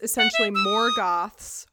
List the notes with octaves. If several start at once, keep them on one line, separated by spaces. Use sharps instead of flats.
F#5
E5
E6
D#6